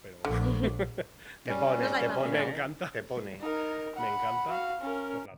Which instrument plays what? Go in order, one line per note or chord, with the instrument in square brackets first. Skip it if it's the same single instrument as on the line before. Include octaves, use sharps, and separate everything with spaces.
[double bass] A#1 [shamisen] D3
[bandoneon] G3 C#4
[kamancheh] D#4 A#4
F#5 B5
F#4 F5
C#4 A#4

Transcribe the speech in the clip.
pero Te pone, te pone. Me encanta. Te pone. me encanta, pues la